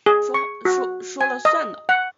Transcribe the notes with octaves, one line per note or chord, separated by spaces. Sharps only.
G#4
C#6
F#4
G#5
D#5
F#5